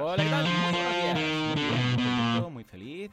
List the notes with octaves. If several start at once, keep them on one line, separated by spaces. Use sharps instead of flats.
D#3
F3
F3
D#3
D3
A#2
B2
B2
A#2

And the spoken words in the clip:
Hola, ¿qué tal? Muy buenos días. Muy bien, muy contento, muy feliz.